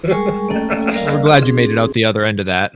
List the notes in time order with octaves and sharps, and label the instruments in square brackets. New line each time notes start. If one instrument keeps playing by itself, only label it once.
[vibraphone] G3 G#3 G#4 A#4 G#5 C#6
A3 A#3 C#4 A4 G5
G3 A#3 A#4 D5 D#5 F5
C4 D4 F#4 G#4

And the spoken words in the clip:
We're glad you made it out the other end of that.